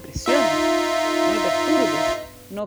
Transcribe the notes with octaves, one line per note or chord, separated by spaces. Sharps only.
D#4 F4 E5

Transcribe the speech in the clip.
presiones, no me perturbes, no